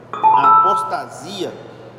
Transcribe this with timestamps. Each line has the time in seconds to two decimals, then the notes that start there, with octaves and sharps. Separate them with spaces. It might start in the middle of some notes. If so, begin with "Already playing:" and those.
0.13 D#6
0.24 A5
0.34 B5
0.44 E6